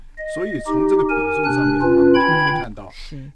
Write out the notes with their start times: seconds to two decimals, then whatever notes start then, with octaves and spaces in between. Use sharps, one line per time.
0.18 D#5
0.67 D#4 G4
1.10 A#4 G#5
1.45 C3 D4 F#6
1.82 C#4 F4 B4
2.15 G5 B5 G#6